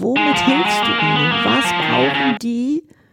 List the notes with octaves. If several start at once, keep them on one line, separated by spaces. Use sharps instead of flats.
G#3
F3
F#3
G#3
A#3
G#3
B3
A#3
A#3
F3
D#3
F3
C#3
C#3